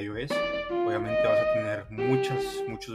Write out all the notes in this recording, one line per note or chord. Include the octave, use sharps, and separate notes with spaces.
D5
F4
D#5
G4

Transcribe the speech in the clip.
iOS obviamente vas a tener muchas, muchos